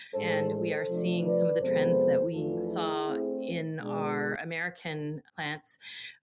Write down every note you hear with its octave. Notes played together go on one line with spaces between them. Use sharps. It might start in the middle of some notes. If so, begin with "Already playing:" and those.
A2 G#3 D4 A4 C5
A4 C5
C3 F3 A3 D4
B4 D5
F2 C3 G#3 B3 D4 A4 C5
F2 E3 A3 D4 F4 A4
E4 G#4
D3 A3 C4
B2 G#3 D4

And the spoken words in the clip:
And we are seeing some of the trends that we saw in our American plants